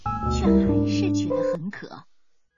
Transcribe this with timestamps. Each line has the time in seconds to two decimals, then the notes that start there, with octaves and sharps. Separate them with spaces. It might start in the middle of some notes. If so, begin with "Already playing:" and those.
0.05 G1 A2 G#5 E6
0.23 D2 B2
0.43 C2 G3 E4 A#4
0.66 G#2 D4
1.30 B4 C5